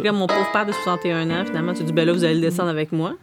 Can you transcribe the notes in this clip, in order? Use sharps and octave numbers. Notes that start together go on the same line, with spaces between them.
E4 G#4 D#5 D#6
A4 C5
A#3 D4 B4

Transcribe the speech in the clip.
que là, mon pauvre père de 61 ans, finalement, tu dis ben là, vous allez le descendre avec moi.